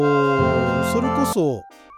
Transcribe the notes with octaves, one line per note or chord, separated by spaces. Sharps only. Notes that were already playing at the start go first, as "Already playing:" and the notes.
Already playing: C5 F5
F2 C3 A3 C4 G4
A4 D5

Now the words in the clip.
それこそ